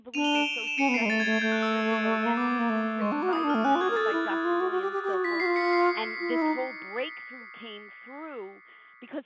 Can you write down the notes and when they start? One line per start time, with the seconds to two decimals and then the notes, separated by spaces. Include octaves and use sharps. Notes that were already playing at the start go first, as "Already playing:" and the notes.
0.14 D4 D#7 F7
0.24 F7 G7
0.35 D7 E7
0.67 E7
0.78 C#4 C#7 D#7
0.89 B3
0.94 C7 D7
1.00 A#3
1.06 G#3
1.10 A3 A6
1.20 G#6
1.26 A3
1.32 G#6
1.42 A3 G6
1.52 F#6
1.62 E6
2.26 A#3
2.37 B3 D6
2.59 A#3
2.70 A3
3.01 G#3 C#6
3.12 D4
3.18 F#4 D6
3.33 E4 D#6
3.44 D4
3.50 F6
3.55 A3
3.64 C#4 F#6
3.75 F4
3.81 F#4 G#6
3.90 A#4
3.96 A4 A6
4.13 E4
4.29 E4
4.45 F4
4.60 F#4
4.71 F#4
4.82 G4
4.92 G4
5.03 G4
5.13 F#4
5.24 F4 B6
5.35 E4
5.40 F#4 C7
5.46 F4
5.56 B6 C#7
5.73 C7
6.20 F4
6.30 E4
6.42 D#4